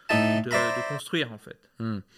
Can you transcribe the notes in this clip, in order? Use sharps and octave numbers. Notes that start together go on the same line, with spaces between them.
A2 D#4 E5 A5
C5 D5 E5 A#5 B5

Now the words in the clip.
de, construire en fait.